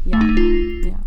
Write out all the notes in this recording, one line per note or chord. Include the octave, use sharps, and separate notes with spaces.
A3
D#4
A3
F4